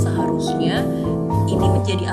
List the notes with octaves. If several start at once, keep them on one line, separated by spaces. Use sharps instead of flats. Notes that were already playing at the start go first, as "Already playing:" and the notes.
Already playing: D#3 G#3 B3 E4
D#3 G#3 B3 E4
C3 E3 A3
C3 E3 A3
G2 E3 A3 C#4 F#4